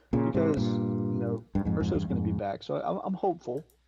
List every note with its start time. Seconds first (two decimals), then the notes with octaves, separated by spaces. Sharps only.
0.13 A#2 C#3
0.34 G#2 C3
0.57 G2 A#2
1.55 G2
1.65 F2 G#2
1.80 F2 G#2
1.95 E2 G2
2.09 F2 G#2